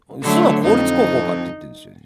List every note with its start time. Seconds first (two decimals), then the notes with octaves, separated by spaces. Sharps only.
0.22 D3 F#3 A3
0.64 F2 D#4